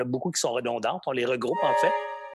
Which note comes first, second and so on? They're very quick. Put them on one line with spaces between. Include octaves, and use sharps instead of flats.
A#5 G#4 C#5 D5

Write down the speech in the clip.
a beaucoup qui sont redondantes. On les regroupe en fait